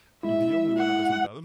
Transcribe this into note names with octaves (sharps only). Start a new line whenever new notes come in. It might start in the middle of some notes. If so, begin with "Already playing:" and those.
G#3 E4 E5
F#5